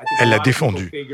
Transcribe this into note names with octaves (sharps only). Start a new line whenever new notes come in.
A5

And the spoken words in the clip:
Elle l'a défendu.